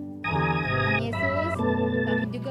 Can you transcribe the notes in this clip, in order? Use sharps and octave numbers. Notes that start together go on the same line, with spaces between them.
E2 D3 G#5 A#5 D#6
G#1 C3
F#2 E5 B5
A3 B3 A5